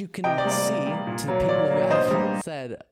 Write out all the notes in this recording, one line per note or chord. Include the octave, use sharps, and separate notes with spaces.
C3 D#5 G5
D5
G3 A#3
D5
C3
G3 A#3
A#2
F#3 A#3
A#2 D5
F#3 A#3
D3 C5 D#5
G3 A#3